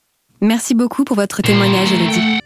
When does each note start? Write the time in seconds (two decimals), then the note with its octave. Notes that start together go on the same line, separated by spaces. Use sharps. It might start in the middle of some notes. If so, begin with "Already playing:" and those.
1.45 A#2 D#3 C5
1.86 A3
2.08 F#5 G5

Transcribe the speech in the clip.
Merci beaucoup pour votre témoignage, Elodie.